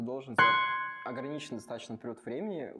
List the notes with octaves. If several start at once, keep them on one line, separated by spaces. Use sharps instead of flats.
C6 F#6 G#6 C#7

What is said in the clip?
должен за ограниченный достаточно период времени